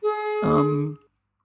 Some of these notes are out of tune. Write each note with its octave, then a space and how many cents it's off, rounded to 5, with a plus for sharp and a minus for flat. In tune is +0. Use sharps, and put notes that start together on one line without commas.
G#4 +30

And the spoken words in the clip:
Ähm,